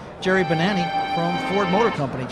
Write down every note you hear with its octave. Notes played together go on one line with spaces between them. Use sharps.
D4 A4 G5
C4 D#4 A4